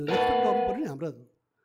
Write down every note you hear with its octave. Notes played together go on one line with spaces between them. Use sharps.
A#4 B4 F#5 A5